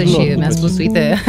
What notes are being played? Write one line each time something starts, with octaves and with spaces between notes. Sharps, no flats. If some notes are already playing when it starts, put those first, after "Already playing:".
Already playing: D3
A3
G3
F#3
E3
E3
F#3
A3